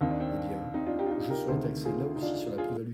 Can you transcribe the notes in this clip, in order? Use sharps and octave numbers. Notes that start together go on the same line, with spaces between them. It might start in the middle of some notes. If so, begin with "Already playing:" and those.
D#2 D#3 C4 D#4
D4
C4
D4
C4 D#4
D4 F4
D#4 G4
F4
D#4 G4
G4 A#4
D2 C3 D#3 G#4 C5
F4 G#4
D#4
D4 F4
F4 G#4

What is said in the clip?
eh bien, je serai taxé là aussi sur la plus-value